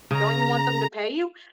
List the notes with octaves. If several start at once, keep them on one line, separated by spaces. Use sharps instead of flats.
C#3 A#5